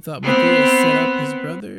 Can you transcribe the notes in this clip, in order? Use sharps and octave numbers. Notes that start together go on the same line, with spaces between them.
B3 C4